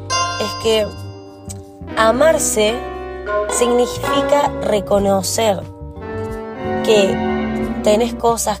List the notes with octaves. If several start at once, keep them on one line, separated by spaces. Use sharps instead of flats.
C5 F5
B3 D#4 E4
F4 F#4 D5
G#4 D#5 C6
F4 B4
C#4 B4 C#5
A3
A3 C4 F#4 F#5 A#5
A#3 B3 E4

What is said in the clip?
es que amarse significa reconocer que tenés cosas